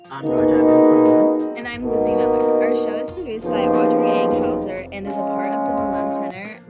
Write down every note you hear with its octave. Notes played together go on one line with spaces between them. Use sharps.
B2 A#3 D#4 G#4 B4
B2 A#3 D#4 A#4
D#2 C#3 F3 B3 D#4
G#3 C#4 F4